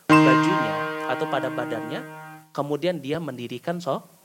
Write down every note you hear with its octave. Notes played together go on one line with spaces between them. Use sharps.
D#3 D#4 C6 E7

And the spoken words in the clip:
bajunya atau pada badannya, kemudian dia mendirikan so,